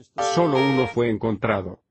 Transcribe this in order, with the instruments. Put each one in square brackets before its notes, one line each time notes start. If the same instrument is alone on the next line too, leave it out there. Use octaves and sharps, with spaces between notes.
[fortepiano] G4 A4 D5 [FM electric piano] F5
[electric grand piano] G#4 A#5 [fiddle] A#4